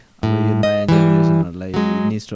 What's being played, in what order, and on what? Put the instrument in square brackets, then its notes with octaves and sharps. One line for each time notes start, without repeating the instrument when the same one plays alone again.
[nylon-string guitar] A2
D#5
E3 G3
F#3 G#3